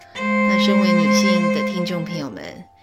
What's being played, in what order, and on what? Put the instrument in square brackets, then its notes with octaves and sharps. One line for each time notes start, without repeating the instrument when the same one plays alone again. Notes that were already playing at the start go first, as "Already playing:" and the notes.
[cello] G#3 C5